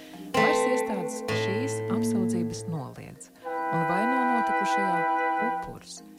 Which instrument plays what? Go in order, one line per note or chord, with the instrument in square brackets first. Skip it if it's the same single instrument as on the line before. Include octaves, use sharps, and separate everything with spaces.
[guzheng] A3 C4 [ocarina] B4
[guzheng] A2
[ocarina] A#3
[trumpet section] E4 B4 G5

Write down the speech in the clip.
Varas iestādes šīs apsūdzības noliedz un vaino notikušajā upurus,